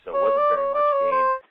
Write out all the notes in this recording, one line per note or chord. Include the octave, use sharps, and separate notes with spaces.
C#5
D5
C#5
D5
C#5
C5